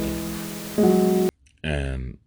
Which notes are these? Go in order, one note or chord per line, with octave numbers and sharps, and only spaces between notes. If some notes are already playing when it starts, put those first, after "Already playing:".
Already playing: E3 G#3
G#3
F#3